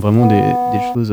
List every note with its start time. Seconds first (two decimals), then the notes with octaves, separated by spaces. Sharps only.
0.17 B3